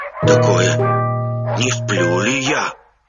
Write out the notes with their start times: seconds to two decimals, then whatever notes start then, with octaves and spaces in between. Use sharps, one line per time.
0.23 A#2 D#3 B4 D#5
0.79 G4
1.97 C5